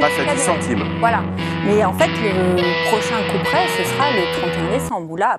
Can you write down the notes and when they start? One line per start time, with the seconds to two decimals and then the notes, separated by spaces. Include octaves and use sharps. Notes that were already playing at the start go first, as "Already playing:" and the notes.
Already playing: F#2 B4
0.16 E3
0.47 F#2
0.77 E3
1.08 F#2
1.39 E3
1.70 F#2
2.00 E3
2.31 F#2
2.58 C#5
2.62 E3 B4
2.94 F#2
3.24 E3
3.45 B4
3.54 F#3 A#4
3.85 B2
4.02 B4
4.17 E2
4.47 E2